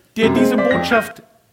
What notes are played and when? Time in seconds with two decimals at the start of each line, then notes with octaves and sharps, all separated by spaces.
0.22 F#2 C3
0.36 G#3 C4
0.58 C5 D5 B6
0.71 F2 A#6
0.90 F6 G6 D#7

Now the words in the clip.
der diese Botschaft